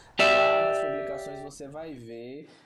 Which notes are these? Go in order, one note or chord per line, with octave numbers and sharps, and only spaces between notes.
G4 D5 E5